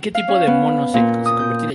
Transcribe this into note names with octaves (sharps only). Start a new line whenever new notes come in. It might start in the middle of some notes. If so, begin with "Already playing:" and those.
F5
C#4
B3
A#2
D#6
G6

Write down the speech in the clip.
qué tipo de mono se, se convertiría?